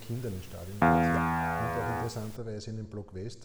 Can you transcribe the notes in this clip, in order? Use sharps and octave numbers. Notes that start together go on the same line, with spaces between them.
E2 F5